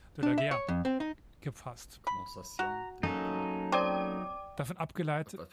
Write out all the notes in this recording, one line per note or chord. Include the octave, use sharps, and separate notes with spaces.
D4
E5
C#5
F2
C4
D#4
B5
F#4 A#5
F#3 A#3 C#4 D#4 A4
C4 D5 G5 D6